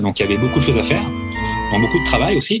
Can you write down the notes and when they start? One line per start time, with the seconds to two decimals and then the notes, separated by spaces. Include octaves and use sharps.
0.20 E2 A3 B3 E4 D5
0.56 D#2
0.89 F#2 C6
1.35 A#1 A2 A3 A#5
1.73 C4 G4 B5
2.05 A#1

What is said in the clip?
Donc, il y avait beaucoup de choses à faire. Donc, beaucoup de travail aussi.